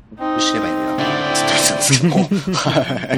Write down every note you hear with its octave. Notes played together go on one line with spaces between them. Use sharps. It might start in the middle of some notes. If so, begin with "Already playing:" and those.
C4 D#4
D3 A3 E4 D5 G5